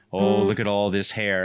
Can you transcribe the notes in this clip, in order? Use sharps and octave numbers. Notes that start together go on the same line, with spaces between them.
G3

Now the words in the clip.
Oh, look at all this hair.